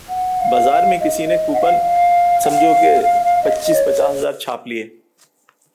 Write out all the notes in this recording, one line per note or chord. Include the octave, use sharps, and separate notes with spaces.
F#5
F5
D#5
D#5
F#5
F5
F5
F#5
F5
D#5
C#5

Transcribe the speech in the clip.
بازار میں کسی نے کوپن سمجھو کہ پچیس پچاس ہزار چھاپ لیے